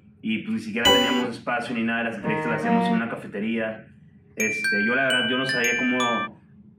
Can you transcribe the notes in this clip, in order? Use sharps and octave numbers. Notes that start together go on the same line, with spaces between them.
C#4 G4 B4 B5
D#3
F#3 A#3
D7
G6
F#7
A6
D7
D6